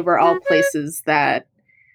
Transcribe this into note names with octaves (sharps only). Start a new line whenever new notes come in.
F#4
C#5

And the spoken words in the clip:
were all places that